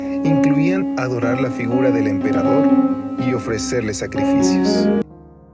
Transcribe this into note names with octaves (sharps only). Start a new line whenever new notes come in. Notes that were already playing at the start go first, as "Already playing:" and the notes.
Already playing: C#4
C#4
C4
C#4
C4
C4
C#4
C4
C4
C#4
F#3
G#3
A#3
G#3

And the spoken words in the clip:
incluían adorar la figura del emperador y ofrecerle sacrificios.